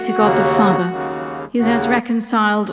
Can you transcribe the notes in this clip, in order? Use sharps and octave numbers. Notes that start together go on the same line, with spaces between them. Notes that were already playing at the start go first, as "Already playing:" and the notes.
Already playing: F#4
D#2 C#3 A#3
D#2 C#3 A#3
D#2 C#3 A#3 F#4